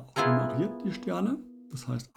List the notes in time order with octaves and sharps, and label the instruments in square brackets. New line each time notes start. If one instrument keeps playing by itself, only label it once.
[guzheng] B3 E4 F4 G#4 A#4